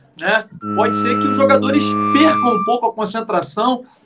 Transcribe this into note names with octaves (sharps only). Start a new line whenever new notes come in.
G#2 E6
D6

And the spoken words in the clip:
né? Pode ser que os jogadores percam um pouco a concentração.